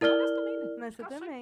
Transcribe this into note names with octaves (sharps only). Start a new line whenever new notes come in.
E4 A#4 D5 F6 G7